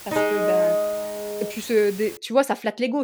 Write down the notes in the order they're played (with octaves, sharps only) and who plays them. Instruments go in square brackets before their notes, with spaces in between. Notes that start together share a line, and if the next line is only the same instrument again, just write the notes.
[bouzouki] G#3 D#4